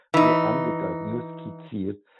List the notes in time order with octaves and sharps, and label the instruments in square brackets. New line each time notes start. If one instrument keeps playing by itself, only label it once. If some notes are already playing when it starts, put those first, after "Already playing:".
[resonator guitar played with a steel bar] E3 D#4